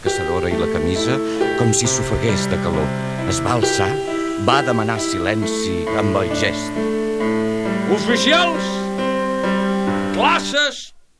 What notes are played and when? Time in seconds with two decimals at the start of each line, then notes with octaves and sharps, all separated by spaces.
0.06 G4
0.51 A3
0.96 E4
1.41 G4
1.84 C3
2.29 G3
2.73 C3
3.18 E4
3.63 G4
4.07 E4
4.52 G4
4.97 E4
5.42 A3
5.87 A2
6.31 D4
6.76 A3
7.20 A2
7.65 G3
8.09 C4
8.54 G3
8.98 C4
9.43 G3
9.87 G2